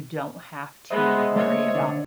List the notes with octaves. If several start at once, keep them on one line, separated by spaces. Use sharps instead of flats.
G#3 B3 C5 D#5 E5
A3 A#3 C#5
D3 D4 D5